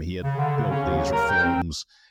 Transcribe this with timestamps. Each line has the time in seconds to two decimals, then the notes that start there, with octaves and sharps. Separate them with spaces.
0.23 C#3
0.37 D3
0.56 C#3
0.71 C#4
0.84 D#2
0.97 F#3
1.11 A#4
1.28 G5
1.42 C4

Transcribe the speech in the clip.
He had built these reforms